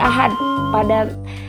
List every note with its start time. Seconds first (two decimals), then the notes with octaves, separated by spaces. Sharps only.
0.05 C6 F6
0.40 C#4